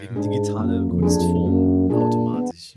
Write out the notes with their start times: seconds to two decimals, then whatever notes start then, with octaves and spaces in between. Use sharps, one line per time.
0.16 G#2 D4 G#4
0.59 F#2 A#3
0.89 F2
1.02 D4 G#4
1.18 F2
1.46 F#2 A#3
1.90 A#2 D4 G#4
2.34 B3